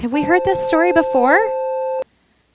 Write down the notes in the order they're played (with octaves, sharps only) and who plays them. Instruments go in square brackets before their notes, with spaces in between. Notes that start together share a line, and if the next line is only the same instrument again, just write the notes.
[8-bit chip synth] C5 A5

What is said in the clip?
Have we heard this story before?